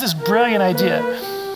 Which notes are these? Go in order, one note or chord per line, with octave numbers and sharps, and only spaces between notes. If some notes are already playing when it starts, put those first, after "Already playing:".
A#4
A#3 B4
G4